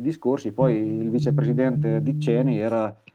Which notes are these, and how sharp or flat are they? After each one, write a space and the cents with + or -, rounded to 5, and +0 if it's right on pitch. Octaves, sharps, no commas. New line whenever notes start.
D#3 -45
D3 -20
D3 +40